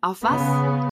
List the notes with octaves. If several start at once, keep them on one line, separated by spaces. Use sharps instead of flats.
C#3 B3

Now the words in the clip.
Auf was